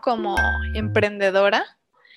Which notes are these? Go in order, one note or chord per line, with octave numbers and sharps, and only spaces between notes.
F4
D2 G6
G#2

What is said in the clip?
como emprendedora.